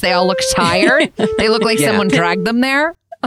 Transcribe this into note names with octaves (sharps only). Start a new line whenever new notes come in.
C5
D#5
A4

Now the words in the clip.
They all look tired. they look like Yeah. someone dragged them there.